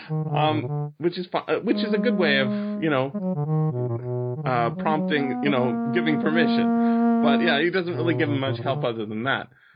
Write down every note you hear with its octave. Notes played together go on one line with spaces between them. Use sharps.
D#3
D#3
D3
A#2
B2
D3
G#3
G#3
F#3
D3
D#3
B2
A#2
B2
D#3
D3
D#3
F#3
G#3
F#3
B3
G#3
A#3
G#3
A#3
B2
A#2
A#2
A#2
B2
D3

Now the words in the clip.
Um, which is uh, which is a good way of you know uh, prompting, you know, giving permission. But yeah, he doesn't really give him much help other than that.